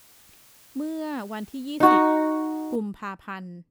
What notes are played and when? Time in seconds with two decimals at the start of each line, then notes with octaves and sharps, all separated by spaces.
1.80 D#4 F#4